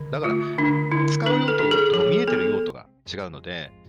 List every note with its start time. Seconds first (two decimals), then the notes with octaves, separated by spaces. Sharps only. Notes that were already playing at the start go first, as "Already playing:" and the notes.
Already playing: D3
0.24 A3 F4
0.58 D3 D4
0.91 D3 E4
1.26 D4 B4
1.48 A4
1.59 D4
1.71 G#4
1.93 F3 G#4
2.28 B3 A4